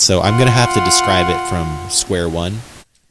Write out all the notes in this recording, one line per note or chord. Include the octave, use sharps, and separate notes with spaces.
F4 F#5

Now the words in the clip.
So I'm going to have to describe it from square one.